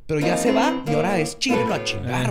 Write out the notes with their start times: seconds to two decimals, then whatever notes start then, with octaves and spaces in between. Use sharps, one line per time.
0.21 E2 F3 A#3 C4 D#4
0.45 E3 B3 C4 D4
0.86 A2 A#3
1.49 A#3 B3 E4 F#4 A4 B4
1.67 D2 A2 B3